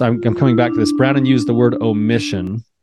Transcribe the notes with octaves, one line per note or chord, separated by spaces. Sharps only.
F4
E4
E4
D4
D4
C#4
D4
C#4
D4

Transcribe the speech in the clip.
I'm, I'm coming back to this. Brannon used the word omission.